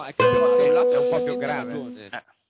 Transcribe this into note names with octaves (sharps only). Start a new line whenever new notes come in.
B3 C5